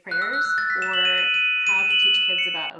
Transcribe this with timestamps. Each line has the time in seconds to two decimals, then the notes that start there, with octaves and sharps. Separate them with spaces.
0.11 F#6
0.22 E6
0.33 F#6
0.45 F#6
0.58 A6
0.70 B6
0.82 E7
0.93 F#7
1.05 D#7
1.18 D#7
1.34 D#7
1.67 D#7
1.79 E7
1.90 F#7
2.02 F#7
2.14 E7
2.38 C#7